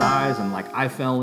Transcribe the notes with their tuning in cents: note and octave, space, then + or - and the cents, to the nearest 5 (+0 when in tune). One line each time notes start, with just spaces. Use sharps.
F4 +20 G#4 -45 F5 +0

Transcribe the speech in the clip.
eyes and like I fell